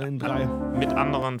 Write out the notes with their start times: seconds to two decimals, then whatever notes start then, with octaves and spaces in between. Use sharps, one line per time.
0.23 D4
0.33 D2 C4
0.60 D4
0.74 C3 F4
0.87 E4